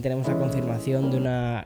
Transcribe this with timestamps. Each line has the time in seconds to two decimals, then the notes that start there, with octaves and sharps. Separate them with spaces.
0.24 E3 G#3 C#4 E4 A4
1.00 D3 G3 A#3 C#4